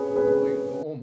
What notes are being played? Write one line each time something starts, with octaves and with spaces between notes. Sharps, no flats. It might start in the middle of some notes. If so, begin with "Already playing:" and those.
Already playing: G#4 B4 C#5
G#4 B4